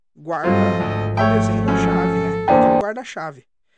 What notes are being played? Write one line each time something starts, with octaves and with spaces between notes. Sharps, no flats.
G2 F#3 G3 C4 F4 A4 D#5
G#1 D2 F3
A3 C#5 E5 G5
F#2 C#4 A4
E2 D3 A#3 C5 D5 G5